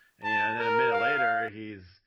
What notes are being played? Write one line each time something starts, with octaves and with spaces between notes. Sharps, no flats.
A5
A#4
F5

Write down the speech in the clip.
and, you know, and then a minute later, he's,